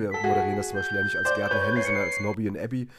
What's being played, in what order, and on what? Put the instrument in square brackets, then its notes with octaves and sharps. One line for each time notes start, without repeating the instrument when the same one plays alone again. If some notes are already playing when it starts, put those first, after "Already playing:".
[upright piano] A4 [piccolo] B6
[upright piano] F#4 G#4
[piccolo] G6
[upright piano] C5 D5
B4 C#5
[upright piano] B4 C#5 [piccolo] C7
[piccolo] C#7
C7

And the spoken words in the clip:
Wir moderieren das zum Beispiel ja nicht als Gärten Henny, sondern als Nobby und Abby.